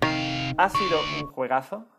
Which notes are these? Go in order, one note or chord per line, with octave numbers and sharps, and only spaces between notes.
C3 D#3 F5
D2 D5 C#6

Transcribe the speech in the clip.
ha sido un juegazo.